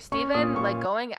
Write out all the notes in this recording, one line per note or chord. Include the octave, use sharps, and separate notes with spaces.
C#4 C#6
A#2 D#6
A#2 C#6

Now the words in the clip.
Steven like going